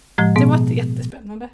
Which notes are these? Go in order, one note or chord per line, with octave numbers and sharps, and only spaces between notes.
A2 F3 G#3
B2 B3